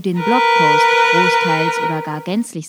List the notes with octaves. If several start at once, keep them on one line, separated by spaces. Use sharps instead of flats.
A#4 B4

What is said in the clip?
den Blogpost großteils oder gar gänzlich